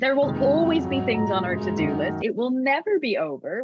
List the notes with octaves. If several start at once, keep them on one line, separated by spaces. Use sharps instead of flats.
F2 C3 D#3 G#3
F2 C#3 F#3
G#2 F#3
A#2 G#3 A#5
F#2 C#3 G#3
F#2 D#3 F#3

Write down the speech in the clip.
There will always be things on our to do list. It will never be over.